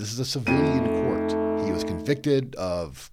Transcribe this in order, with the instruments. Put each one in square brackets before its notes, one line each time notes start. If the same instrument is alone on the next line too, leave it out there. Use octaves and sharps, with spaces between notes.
[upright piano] F2 D#7 [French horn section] A3 D#4